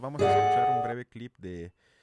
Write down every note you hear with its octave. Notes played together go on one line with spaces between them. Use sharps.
G#4 A4 D5 E5 F#5